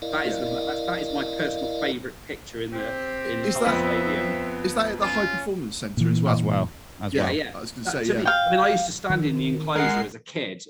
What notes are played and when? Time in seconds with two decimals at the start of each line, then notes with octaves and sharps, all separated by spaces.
0.02 E4 A#4 D5 D#5 F5
2.73 C4 G4
3.65 F2 B3 B4 E5
5.02 C#4 F4
5.97 A#2 E3
8.25 F5 G5
9.10 D#3
9.75 G#3 A#4 F#5 C7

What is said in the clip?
That is yeah. the that, that is my personal favourite picture in the in the that, stadium. Is that at the high performance center as well? As well. As yeah, well. yeah. I was going to say, yeah. Me, I mean, I used to stand in the enclosure as a kid.